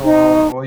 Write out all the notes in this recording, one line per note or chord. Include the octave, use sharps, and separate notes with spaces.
D#4